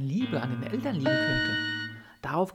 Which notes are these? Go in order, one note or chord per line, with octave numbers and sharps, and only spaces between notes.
A2 A#3
D#4 F#6 A#6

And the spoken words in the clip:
Liebe an den Eltern liegen könnte, darauf